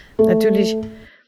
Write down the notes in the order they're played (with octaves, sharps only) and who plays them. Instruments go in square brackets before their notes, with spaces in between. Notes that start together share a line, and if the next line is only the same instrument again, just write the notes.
[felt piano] A3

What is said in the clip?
natürlich,